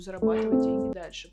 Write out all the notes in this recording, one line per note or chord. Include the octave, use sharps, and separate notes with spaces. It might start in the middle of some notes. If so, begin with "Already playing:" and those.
A3
C4